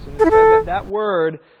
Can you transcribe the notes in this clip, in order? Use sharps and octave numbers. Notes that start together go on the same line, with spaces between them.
A4
E4
A4